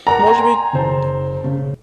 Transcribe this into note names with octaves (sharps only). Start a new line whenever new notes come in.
A#4 D5 F#5 A#5
G5 G#5 C6
F#1 C5 A5
C#3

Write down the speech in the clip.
може би...